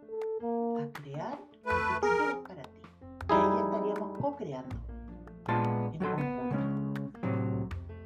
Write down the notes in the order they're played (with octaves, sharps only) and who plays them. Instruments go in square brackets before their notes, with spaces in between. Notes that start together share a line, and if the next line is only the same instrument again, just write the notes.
[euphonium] A4
A#3
[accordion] A3 B4
[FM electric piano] G#4 [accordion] A#4
[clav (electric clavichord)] G3 D#4 E4 G#4
[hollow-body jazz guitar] A#2 G#3 B3 F4 A5 C6
F#3 F#4 A4 C6
B3
C#3 G#3 C#4
A2 C3 F#3